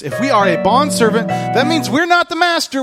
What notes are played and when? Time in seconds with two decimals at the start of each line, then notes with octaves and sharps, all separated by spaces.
0.11 B2 C#5 D#5
0.39 F#3 A#3 D5 E5
0.70 A2
0.98 E3 G#3 B3
1.29 B2 E5 F#5
1.58 G#3 B3